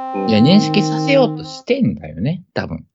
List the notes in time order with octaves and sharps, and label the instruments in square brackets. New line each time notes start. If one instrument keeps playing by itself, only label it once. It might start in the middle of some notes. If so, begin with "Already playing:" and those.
Already playing: [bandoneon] C4
[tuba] D#3
[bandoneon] C#4
C4
B3
C4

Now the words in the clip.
んいや、認識させようとしてんだよね、多分。